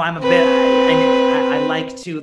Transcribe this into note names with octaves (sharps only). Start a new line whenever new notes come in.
C4 B4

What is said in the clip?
I'm a bit I I, I like to